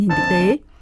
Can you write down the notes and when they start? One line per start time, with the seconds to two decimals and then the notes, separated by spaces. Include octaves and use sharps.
0.10 F#1 F2 D3 F3 A5